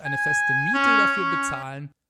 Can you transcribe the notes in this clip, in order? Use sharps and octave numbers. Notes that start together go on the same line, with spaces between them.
G#5
C#4
C#4